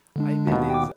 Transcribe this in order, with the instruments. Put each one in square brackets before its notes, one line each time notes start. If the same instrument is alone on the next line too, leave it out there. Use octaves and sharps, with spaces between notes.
[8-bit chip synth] D3 G#3 D4
[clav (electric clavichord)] D#2 B2
[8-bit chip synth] G5 D6